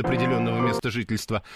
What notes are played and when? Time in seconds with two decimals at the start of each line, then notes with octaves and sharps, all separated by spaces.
0.04 D2 D3 F3
0.17 C6
0.60 C3 F3 A#3 D6